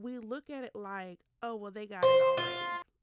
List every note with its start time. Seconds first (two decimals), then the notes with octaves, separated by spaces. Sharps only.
2.03 C5
2.37 F4